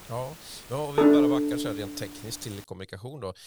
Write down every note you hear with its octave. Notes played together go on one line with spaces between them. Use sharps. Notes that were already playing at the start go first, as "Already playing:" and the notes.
D4 A4